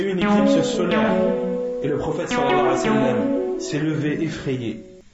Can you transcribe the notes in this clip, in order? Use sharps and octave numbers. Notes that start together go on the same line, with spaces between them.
G#3
C#4
B3
A3
A3
F#3
B3
B3
F#4
E4
A3
B3
C#4
F#4
E4
D4
E3
G#3
F#3